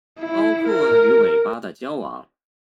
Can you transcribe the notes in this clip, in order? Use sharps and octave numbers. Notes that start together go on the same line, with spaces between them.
E4
A#4